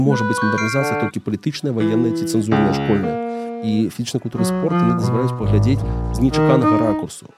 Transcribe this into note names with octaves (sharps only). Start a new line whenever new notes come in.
B4
C#6 G6
F6 C7 D7
D3
E3
C#2
A#3
F#3
F3
B2
G#1
A#1
D#3
D#4